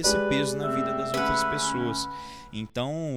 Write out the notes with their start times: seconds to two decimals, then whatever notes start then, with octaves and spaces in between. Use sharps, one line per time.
0.04 G#3 G4 B4 D5
0.64 F#2 A3 C4 E5
1.14 D3 A3 C#4 B4 F#5